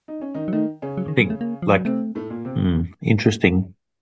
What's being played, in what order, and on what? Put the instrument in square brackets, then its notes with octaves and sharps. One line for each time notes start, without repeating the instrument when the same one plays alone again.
[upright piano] D#4
C#4
D#3 D#4
[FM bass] F#3
[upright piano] D#3 D#4 [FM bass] A3
[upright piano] C#3 C#4
[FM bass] F#3
D#3
F#3
A3
A#3
F3
F#3
[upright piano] C3 C4 [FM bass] A3
[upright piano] A2 A3
A#2 A#3
C3 C4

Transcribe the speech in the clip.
I think like Mm, interesting.